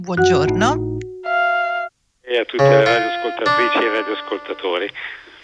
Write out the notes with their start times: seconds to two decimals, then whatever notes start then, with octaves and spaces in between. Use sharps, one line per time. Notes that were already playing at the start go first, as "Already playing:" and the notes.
0.17 F#2 F#4 F#5
0.46 G#1 A2 D#4
1.26 E5 F5
2.59 C#3
2.86 F4
3.46 D4